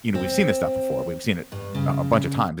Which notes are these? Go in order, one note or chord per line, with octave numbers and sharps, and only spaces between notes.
C4
G2
C#3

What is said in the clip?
you know, we've seen this stuff before. We've seen it a bunch of times.